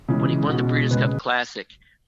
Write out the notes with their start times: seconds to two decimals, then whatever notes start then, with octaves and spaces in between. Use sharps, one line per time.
0.09 C#3 E3 G#3
0.49 B2 G#3
0.91 C#3 G#3 B4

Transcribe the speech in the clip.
when he won the Breeders' Cup Classic